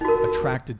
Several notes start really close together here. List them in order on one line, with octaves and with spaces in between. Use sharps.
D#4 F#4 A#4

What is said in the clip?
attracted